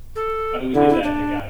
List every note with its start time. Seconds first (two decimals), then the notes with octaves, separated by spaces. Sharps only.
0.16 A4
0.74 D3 E4
0.89 E4
1.03 D4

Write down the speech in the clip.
How do we give that to God?